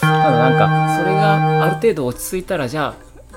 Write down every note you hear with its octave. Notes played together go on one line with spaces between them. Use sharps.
D#3 G5